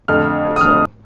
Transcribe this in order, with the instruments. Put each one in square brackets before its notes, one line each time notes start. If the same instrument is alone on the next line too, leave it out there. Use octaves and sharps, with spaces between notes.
[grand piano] F2 D3 A3 F6
D#6
D3 A3 F6